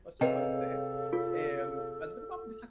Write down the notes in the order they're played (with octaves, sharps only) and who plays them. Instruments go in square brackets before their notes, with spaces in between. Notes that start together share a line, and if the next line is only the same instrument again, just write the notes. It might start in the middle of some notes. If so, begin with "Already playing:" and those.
[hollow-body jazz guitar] C3 [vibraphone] G#4 C#5 F5 [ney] A4 [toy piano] B4 D#5 G5
[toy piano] F4